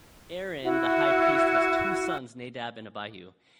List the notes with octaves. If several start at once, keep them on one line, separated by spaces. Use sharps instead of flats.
E4 F#4